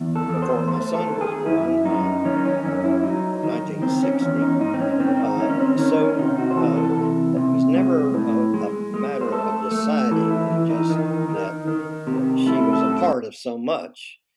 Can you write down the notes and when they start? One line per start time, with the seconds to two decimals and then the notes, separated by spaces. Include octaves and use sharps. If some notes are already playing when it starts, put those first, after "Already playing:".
Already playing: E2
0.15 A4
0.29 E2
0.42 C5
0.68 A3 C5
0.95 A4
1.07 D#3
1.21 G#4
1.46 F#2 E4
1.85 F#2 D#4
2.25 D#3 C#4
2.37 D#4
2.45 C#4
2.65 F#2 C#4
2.84 E4
3.03 F#3 D#4
3.43 D#3
3.82 D#3 C4
4.02 C#4
4.21 E2 C#4
4.42 D#4
4.61 G#2 D#4
4.74 C4
4.80 C#4
5.00 D#3 C4
5.19 D#4
5.39 D#3 C#4
5.50 C#4
5.59 C4
5.79 D#3 C#4
5.99 C#4
6.13 C#4
6.19 C3 D#4
6.38 F#4
6.51 C5
6.57 E3 A4
6.78 A4
6.97 C3
7.37 C3
7.75 G#3
8.14 A2
8.54 G#3
8.94 G#3
9.21 C5
9.32 A3 A4
9.71 A3
10.11 E3 A4
10.31 E4
10.50 E3
10.69 D#4
10.90 D#3
11.29 D#3
11.68 D#3
12.07 C3
12.46 A3 E4
12.73 A4
12.86 F#2